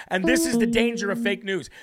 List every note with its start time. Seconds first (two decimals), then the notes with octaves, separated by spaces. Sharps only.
0.24 E4
0.53 A#3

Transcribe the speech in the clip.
And this is the danger of fake news.